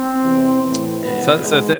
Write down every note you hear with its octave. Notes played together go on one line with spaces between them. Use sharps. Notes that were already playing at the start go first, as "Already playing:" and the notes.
Already playing: C4
E2 C3 E3
A2 E3
F2 C3 E3 B3
G#2 G#3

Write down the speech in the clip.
Eh, Så, så, så,